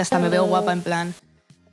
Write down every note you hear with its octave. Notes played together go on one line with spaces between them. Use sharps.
C4
A3
G#3